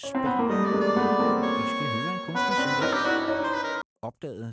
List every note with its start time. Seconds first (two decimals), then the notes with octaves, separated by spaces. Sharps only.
0.03 C#4
0.15 C4
0.26 B3
0.39 A#3
0.49 G3 A3 D#5
0.65 D5
0.73 G#3 A#3
0.81 D5
0.97 A3 B3
1.19 A#3 C4
1.43 C#5
2.35 B3 C#4 B4
2.50 B4
2.58 C4 D4
2.66 B4
2.81 C#4 D#4 A#4
2.93 G4
3.04 D4 E4 F#4
3.28 C#4 D#4
3.44 C5
3.54 B4
3.64 A#4